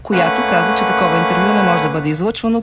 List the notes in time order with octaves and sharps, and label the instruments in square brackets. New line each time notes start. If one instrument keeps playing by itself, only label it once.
[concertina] A3 A#3 C#4 B4 F#5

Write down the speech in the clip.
която каза, че такова интервю не може да бъде излъчвано